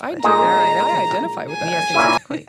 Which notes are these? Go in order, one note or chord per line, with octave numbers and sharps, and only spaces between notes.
A#2 G#3 D#4 G#4 A#5
G#5
A#2 A#3 C#4 E4